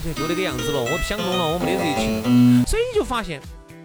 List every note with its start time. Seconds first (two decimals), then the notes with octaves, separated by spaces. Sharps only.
0.17 D#4
0.59 A#4
0.86 E5
1.18 F3
1.32 D#5
1.61 F2
1.79 G2
1.96 A2
2.25 B2